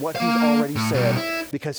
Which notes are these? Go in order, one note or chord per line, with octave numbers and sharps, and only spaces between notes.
A#3 F5
A2
B2 G3
E4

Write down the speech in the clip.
what He's already said because